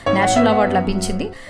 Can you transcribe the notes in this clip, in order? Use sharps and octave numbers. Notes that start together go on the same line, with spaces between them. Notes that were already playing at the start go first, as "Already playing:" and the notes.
G#1 C#5
F#5
B3 E5
F#5
F#2
F#3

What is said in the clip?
నేషనల్ అవార్డు లభించింది.